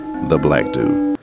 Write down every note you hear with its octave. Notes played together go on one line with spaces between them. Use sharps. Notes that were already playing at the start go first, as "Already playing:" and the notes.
Already playing: D#4
C4
D#4
B4
D4